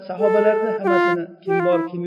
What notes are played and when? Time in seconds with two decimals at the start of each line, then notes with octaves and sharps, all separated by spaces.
0.19 A4
0.83 G4
0.87 F4
1.47 G4
1.60 F4
1.72 E4